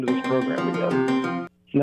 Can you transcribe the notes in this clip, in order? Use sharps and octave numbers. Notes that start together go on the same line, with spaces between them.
C4
C4
C4
F3
F3
C3
C4
F3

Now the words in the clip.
to this program again. And